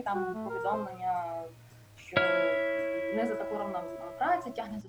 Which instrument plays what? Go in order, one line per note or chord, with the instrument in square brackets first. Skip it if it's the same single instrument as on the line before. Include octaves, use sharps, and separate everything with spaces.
[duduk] F#4
A3
A#4
C5
[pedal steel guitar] E4 C#5 F6